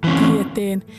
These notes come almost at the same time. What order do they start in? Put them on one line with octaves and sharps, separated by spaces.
E3 C#4 C4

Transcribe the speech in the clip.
tieteen